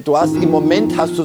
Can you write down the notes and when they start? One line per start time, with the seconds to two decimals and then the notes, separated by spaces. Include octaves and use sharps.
0.21 D#3
0.32 D#3
0.38 F3
0.43 D#3
0.84 F3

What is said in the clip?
du hast im Moment hast du